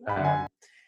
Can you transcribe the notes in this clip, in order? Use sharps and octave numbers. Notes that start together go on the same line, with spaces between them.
B5
D3
G#5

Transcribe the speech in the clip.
Um,